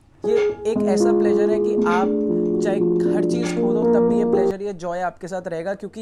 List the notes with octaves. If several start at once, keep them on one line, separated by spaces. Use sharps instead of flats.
G#4
G#4
G#3
F4
G#4
G#4
A3
D4
F3
F#4
F3
D4
F3
A#3
A#3
A#3
G4